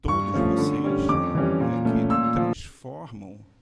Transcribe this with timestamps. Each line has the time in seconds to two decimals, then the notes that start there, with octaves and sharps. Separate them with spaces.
0.08 G2 C#6
0.34 F3 A3 C#4
0.58 D3
0.84 G3 C#4
1.09 F2 D6
1.35 E3 G3 C#4
1.60 A#2
1.85 A3 C#4
2.10 A#2 E6
2.36 F3